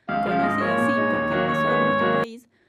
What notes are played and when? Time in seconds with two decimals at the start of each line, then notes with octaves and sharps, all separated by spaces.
0.08 C#2 F5
0.26 C#3 F3 F5
0.43 G#2 D#5
0.60 F3 A#3 C#5
0.77 A#2
0.96 G#3 D#4
1.13 D#2
1.31 D#3 F#3 A#3
1.48 D#2 C#5
1.64 D#3 G#3 B3
1.82 G#2
1.99 D#3 F#3 A#3